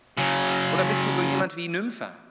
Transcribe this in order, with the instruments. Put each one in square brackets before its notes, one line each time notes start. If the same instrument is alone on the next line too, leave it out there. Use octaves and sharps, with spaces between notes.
[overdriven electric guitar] C#3 F#3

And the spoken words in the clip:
Oder bist du so jemand wie Nympha?